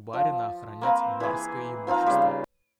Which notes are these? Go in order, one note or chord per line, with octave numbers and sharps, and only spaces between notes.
F3
A#3 C4 B4
E3 G#4
F3 C4 D#4 F4
C#3 G3